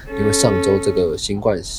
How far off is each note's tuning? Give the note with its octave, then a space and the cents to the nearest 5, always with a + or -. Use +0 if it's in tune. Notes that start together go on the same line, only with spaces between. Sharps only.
C#4 -10 A4 -20